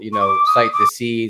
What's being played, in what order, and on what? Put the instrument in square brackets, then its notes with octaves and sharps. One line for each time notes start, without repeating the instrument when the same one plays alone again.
[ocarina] C#6
D6
D#6
D6